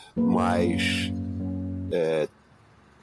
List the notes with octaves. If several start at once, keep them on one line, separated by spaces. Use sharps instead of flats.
G#2 F#3 A#3 D#4 G#4 B4
F#2
F#2
F#2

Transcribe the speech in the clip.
Mas é,